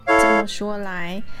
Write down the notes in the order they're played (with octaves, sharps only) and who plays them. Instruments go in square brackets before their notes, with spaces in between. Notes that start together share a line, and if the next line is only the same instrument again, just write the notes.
[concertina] E4 A4 C#5 F5